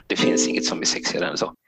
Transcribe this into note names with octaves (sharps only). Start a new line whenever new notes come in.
B3 D#4 G4 A4 C5